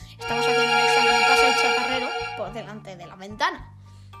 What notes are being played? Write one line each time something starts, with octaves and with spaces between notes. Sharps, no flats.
A#4 F#5 G#5 F6 D7